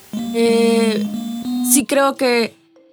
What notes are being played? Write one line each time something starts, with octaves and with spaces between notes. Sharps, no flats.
G#3
A#3
G#3
A#3
B3